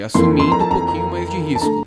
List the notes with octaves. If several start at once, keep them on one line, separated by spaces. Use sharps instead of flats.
F2 E3 A#3 C6
C6
A#5
A5
A#5
A#5
A5
D3 A3 A#5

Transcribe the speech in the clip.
assumindo um pouquinho mais de risco.